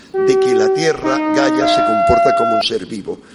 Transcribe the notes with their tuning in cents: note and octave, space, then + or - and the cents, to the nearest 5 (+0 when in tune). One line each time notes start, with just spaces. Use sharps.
G4 -40
D#4 -10
F5 -40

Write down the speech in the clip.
de que la tierra, Gaia, se comporta como un ser vivo